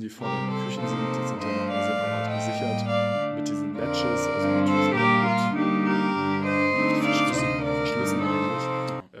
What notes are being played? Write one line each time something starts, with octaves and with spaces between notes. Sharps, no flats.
C3 G3 C4 G4 A#4
A4 C5
C3 F3 A#3 D#4 A4 C5
G2 F3 A3 C5 D#5
D5 F5
A2 F3 A3
D#5 G5
A2 G3 A#3
D5 F5
D3 A3 D4
F2 D3 F3 A#4 D5
G2 D3 F3 C4
A4 C5
A#2 G3 A#3 G4 A#4
F4
D3 G3 A#3 D#4 G4
G4 A#4
G2 D3 G3 D4
C5 D#5
D3 A3 C4 D#4
D5 F5
D2 C3 F3 C5 D#5
A#4 D5
G2 D3 A3 D#4
A4 C5
C3 F3 C4 D#4